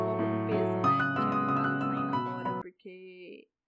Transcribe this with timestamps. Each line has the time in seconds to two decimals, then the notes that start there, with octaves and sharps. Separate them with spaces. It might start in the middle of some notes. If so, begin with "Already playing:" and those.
Already playing: A2 F#3 A3 C#6
0.19 A2
0.52 F#3 A3
0.84 C#3 D#6
1.00 F#6
1.16 G#3 B3 E6
1.32 D#6
1.49 C#3 D#6
1.57 E6
1.64 F#6
1.80 G#3 B3 E6
1.97 D#6
2.13 B2 B5
2.45 F#3 B3 B5